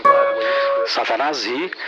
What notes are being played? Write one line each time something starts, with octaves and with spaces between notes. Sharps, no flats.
C#5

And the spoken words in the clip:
Satanás ri